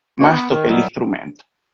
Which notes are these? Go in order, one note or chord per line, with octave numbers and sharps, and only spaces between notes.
A2 D#3 E3 A#3 F#4
B3
D#3
A2 D#3 E3 F#3 G3 B3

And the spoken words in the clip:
más toqué el instrumento.